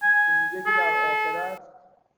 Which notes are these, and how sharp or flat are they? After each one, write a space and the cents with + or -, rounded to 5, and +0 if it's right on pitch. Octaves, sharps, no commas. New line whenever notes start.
G#5 +5
A4 -35